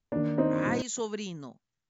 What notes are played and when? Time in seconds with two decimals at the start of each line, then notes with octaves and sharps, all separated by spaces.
0.12 D#3 A#3 D4
0.38 C4 D#4
0.65 A#2 G3 A#3